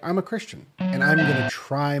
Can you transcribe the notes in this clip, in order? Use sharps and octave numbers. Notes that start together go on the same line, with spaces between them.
F#3
G6
B3 C5 E5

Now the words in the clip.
I'm a Christian and I'm going to try